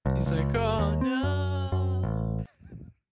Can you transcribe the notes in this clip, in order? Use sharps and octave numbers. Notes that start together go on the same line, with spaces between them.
C2
C#2
C#2
F#1
D#2
C4
F#2
F#2
A1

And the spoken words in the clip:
He's like, oh no.